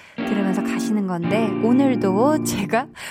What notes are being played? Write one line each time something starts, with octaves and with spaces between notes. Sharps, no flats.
A#3 C#4 E4 G4
A#2 D3 F3 B3 F#4 G4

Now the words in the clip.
들으면서 가시는 건데, 오늘도 제가